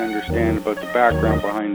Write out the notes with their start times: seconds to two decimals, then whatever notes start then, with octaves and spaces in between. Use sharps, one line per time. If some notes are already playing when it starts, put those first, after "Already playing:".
Already playing: F#5
0.28 E2 D#3 F#3
0.77 C#5
0.83 D#5
1.10 D#2 D#3 F#3 C#5
1.30 D#5